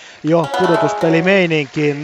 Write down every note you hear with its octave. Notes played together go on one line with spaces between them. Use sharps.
C#4
B3
A3
G#3
F#3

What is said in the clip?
jo pudotuspelimeininkiin.